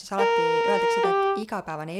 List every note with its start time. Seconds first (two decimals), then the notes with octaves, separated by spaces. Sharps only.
0.19 A#4
1.04 G4